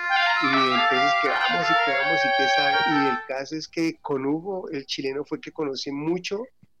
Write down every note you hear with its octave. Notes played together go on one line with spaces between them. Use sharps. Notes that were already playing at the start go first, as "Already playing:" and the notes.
Already playing: F4
G5
F5
A#5
E6
D6
G4 E5
G4
F5
A4
G4 F5
G4
F4 G5
G5
F5
A4 F5
A#4
C#5
C#5 G5
A#4
A4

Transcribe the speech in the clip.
Y entonces que vamos y que vamos y que sabe. Y el caso es que con Hugo, el chileno fue que conocí mucho.